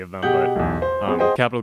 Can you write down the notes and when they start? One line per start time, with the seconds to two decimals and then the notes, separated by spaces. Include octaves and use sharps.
0.22 B2 G4 G#4 F#5 G6 F#7
0.56 B1 E2
0.82 C5
1.07 B3 C4 G#4
1.19 G#4 C5 D#5 F#5 G5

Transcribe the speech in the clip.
of them. But um, Capital